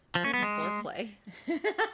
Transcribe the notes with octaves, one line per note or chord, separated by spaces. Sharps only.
F3
C#4
B3
G#3